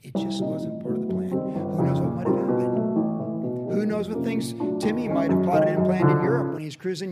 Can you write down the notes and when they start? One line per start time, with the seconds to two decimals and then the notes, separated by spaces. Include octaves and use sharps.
0.15 C2
0.39 A#2 G3 C4 D#4
0.61 A1
0.85 A2 F#3 B3
1.09 F#2
1.32 D#3 G3 C4
1.55 G1
1.78 F2 C#3
2.03 A#2
2.25 G3 C4 F4 A#4
2.48 B2
2.73 F#3 A3
2.96 A1
3.19 A2 E3
3.43 B2
3.66 G3 A#3 D#4 G4
3.89 F2
4.13 C3 F3 A#3 C#4
4.37 A#2
4.60 F#3 A3 D4 F4
4.82 D#2
5.07 D#3 G#3 C#4
5.29 F#2
5.53 D#3 G#3
5.77 F#2
6.00 D3 F3
6.23 C#3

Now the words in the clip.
It just wasn't part of the plan. Who knows what might have happened? Who knows what things Timmy might have plotted and planned in Europe when he's cruising